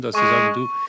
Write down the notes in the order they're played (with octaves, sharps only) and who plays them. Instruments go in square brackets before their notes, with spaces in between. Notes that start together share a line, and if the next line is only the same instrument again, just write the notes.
[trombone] G#3 [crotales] C#6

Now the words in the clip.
dass sie sagen, du,